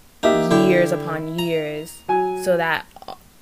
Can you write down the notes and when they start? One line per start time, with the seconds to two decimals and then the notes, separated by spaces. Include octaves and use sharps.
0.23 A#3 D#4 G4 E5
0.51 D3 E4 G4
1.39 A#5
2.08 F#3 G#5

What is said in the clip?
years upon years. So that uh,